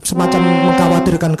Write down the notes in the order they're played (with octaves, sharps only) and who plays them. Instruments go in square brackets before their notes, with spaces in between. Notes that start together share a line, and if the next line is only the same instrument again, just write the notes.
[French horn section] F#3 C4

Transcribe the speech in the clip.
semacam mengkhawatirkan